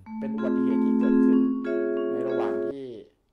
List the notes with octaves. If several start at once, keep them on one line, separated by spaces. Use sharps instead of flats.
A3
C4 F4 G#4
A3
C4 F4 G#4
C#4
F4 G#4 C#5 E5
C#4
F4 G#4 C#5 E5